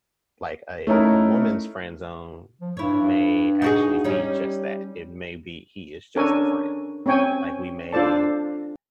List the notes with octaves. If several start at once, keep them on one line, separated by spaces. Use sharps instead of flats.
A3 C#4 D#4 E4 A#4
F3
G2 E4 C#5
D#4 F#4 G#4
G3 C#4 D#4
C#4 D4 A4 A#4 C#5 G#5
C4 C#4 C#5 G5 G#5
D4 F4 A4 C5 D5 A5